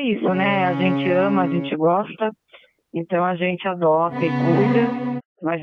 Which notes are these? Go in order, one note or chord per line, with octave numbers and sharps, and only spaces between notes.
C#3 C#4
C#3 B3